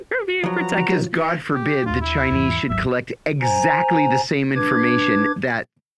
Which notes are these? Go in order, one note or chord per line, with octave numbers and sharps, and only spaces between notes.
F3 F#3 F#4 B4 A#5
G4
D#2 D4 F4
E4
E2 G#2 E3
D#1 G#1 F#3 E5
C5 G#5 A#5
D4 B4 D6 G#6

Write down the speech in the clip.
we're being protected Because God forbid the Chinese should collect exactly the same information that